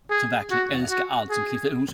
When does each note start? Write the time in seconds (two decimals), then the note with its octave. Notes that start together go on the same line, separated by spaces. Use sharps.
0.10 G#4
0.51 F#4
0.90 F#4
1.30 G#4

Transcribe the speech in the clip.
Som verkligen älskar allt som Clintan...